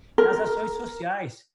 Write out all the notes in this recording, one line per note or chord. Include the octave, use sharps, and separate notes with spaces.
A#4